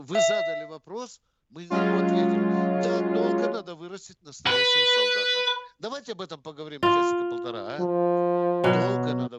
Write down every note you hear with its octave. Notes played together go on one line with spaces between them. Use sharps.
E5
F#3 G#3 C#4 F4
B4
F4
F3
B2 F#3